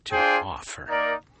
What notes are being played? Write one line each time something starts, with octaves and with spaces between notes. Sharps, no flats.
D4 F4 G#4 C5 G5
A#3 D#4 A#4 D5